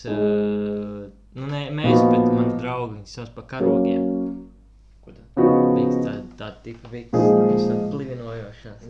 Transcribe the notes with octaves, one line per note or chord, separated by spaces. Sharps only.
G#3 D#4 G#4
A#2 F3 B3 D#4 F#4
F#3 A#3 C#4
C#3 F3 B3 D#4 F#4
A#2 F3 G#3 D#4 G#4